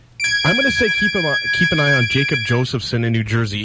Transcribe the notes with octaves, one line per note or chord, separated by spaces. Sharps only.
G#6 D7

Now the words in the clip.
I'm going to say keep him keep an eye on Jacob Josefson in New Jersey.